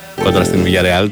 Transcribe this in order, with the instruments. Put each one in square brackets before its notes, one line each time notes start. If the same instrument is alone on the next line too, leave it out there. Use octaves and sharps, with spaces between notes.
[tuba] F1 [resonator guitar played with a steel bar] G4 A4